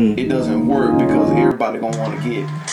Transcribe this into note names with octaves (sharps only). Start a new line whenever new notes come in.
F3 G#3
D#3 D#4
A#3
C#3
G#4
G#3 F4
D#4
C#3 C#4
F3 G#3 D#4
D#3 F4